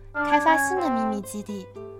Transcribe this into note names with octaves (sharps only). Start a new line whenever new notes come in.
D4 F6
G#6
C#4 G#6
C4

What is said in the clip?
开发新的秘密基地，